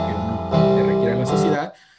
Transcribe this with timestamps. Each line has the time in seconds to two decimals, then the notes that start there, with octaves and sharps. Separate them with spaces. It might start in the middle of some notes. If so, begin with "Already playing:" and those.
Already playing: F2 E3 G3 D4
0.51 C2 C3 E3 G3
1.27 G2 D3 G3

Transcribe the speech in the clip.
que uno le requiera a la sociedad,